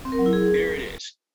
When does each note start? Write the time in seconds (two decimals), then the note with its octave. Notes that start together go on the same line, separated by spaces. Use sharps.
0.05 C4
0.12 A#4
0.19 F#3
0.26 E4
0.33 G#4